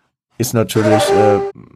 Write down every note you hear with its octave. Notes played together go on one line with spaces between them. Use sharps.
A4
D#5
G5
D5
G4